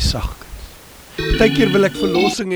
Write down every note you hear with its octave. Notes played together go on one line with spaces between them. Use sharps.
D#3 E4 F#4 A4
D3 B3 C#4
A1 D4 A#4
A3 D#4 F4 F#5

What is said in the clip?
sagkens. Partykeer wil ek verlossing